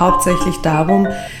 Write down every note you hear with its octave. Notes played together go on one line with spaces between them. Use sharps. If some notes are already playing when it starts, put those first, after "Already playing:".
D4 C6
D6
D4
A4 A5
F5
C5 E5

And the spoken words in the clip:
hauptsächlich darum,